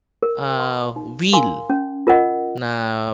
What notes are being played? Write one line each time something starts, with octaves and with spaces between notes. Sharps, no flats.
A#4
F5 C6
D#4
A#4 F5 G#5 C6
C#4
F4 A#4 D#5 F#5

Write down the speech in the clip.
ah, wheel na